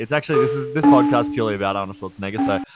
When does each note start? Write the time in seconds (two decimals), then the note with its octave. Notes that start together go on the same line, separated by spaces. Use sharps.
0.34 A4
0.83 D4
2.38 C#4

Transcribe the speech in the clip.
It's actually this is this podcast purely about Arnold Schwarzenegger, so